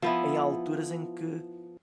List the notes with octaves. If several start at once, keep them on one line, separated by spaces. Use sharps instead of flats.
F3 B3 E4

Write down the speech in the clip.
em alturas em que,